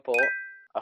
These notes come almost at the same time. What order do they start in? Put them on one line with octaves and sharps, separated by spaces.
D#7 G6 B6